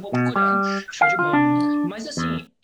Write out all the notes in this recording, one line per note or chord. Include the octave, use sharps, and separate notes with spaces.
B2
G3
F5
F4
D4
E2